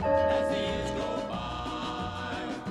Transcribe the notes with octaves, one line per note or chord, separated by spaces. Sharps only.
D4 C#5 D#5 A5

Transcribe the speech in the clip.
as the years go by.